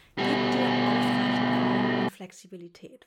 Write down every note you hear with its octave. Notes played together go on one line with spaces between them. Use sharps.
B2 G3